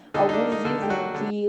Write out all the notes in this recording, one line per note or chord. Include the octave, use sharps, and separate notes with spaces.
D3 D#4
D#4
D4
A#3
D#4
D3
G4
F#3 F#4
D3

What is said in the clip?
alguns dizem que